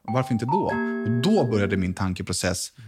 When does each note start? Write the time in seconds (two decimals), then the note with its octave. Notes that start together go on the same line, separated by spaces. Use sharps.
0.08 G5
0.48 A5 A#5
0.69 A#3 G4 G#6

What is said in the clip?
Varför inte då? Och då började min tankeprocess